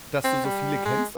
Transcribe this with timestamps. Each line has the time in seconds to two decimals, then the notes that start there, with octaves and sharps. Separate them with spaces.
0.24 C4
0.45 G3
0.85 G#3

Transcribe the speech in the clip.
dass du so viele kennst